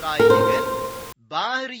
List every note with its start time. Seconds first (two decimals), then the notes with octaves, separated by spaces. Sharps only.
0.19 A#4
0.30 C5
0.40 C5